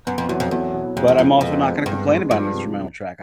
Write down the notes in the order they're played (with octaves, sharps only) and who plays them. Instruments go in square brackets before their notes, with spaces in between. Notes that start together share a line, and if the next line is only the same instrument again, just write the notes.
[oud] F#2 [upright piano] B3
[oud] F2
[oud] E2 [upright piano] F#3
[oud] F2
[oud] E2 [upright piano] F#3
[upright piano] B2
[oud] F2 [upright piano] G#3
[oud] E2
[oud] F2 [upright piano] F3
[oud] F2 [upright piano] B3
[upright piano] G#3
[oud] G2 [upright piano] B3
[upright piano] G#3
[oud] G2 [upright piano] F3
[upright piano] C3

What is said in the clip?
but I'm also not going to complain about an instrumental track.